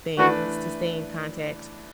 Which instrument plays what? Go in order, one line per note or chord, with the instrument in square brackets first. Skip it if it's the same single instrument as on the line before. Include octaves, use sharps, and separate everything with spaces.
[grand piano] E3 A3 D4 B4 D5 [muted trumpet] F#4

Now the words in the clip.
things to stay in contact